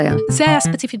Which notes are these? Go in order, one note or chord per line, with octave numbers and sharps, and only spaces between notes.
A2 A4
C3
D3 E5 G5 D6
E3